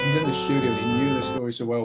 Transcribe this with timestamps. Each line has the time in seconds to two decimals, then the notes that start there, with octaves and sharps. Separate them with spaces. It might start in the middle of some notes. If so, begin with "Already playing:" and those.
Already playing: A1 C4 B4
0.24 F#3 A4
0.57 G2
0.90 A1
1.22 C4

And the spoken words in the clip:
He's in the studio and he knew the story so well.